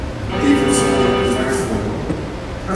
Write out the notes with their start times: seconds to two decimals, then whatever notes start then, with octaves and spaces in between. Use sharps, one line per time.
0.29 F#3 G3 B3